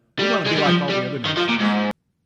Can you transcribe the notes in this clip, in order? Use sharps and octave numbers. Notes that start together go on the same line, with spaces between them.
G3
G#3
G3
F3
G3
D#3
F3
A#2
G#2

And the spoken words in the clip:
we want to be like all the other nations.